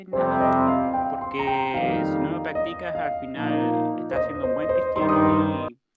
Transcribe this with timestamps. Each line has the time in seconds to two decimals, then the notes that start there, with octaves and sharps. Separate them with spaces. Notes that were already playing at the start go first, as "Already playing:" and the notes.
0.13 F2 C3 G3 C4 C5
0.40 D#5
0.67 F5
0.94 G5
1.21 C6
1.39 A#5
1.47 G5
1.74 F2 D#3 G3 A#3 D#4 F5
2.55 D#5
2.95 F5
3.36 A#2 F3 A#3 D#4
4.11 C5
4.16 D#5
4.43 C5
4.62 D#5
4.69 C5
4.96 G2 D#3 G3 D#4 C6
5.09 D#6
5.21 C6